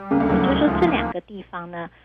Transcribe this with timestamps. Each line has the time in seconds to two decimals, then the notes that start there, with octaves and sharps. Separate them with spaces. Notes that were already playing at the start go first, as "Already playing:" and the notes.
Already playing: G3
0.11 C#2 C#3 A#3
0.20 D2 D3
0.30 D#2 D#3 F#3
0.49 G#3
0.68 F3
0.87 A#3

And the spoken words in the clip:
好，也就是说这两个地方呢。